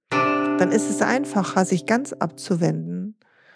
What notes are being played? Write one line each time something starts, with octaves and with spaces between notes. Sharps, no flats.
C3 D4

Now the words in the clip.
Dann ist es einfacher, sich ganz abzuwenden